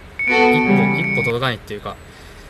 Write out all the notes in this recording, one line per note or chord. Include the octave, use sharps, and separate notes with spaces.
C#7
B3 F#4 A4 D7
C#3 E3 G3
C#7